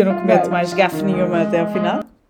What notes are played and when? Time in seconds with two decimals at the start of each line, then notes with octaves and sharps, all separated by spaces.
0.10 F4
0.31 F3
0.51 F4
0.72 F4
0.92 D#3
1.13 G#3
1.33 G#3
1.54 G#3
1.75 G#3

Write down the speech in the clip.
eu não cometo Vamos. mais gafe nenhuma até ao final.